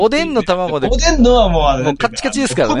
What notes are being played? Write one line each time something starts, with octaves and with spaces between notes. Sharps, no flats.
E1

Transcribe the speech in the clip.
おでんの卵で。おでんのはもうあの、もうカッチカチですからね。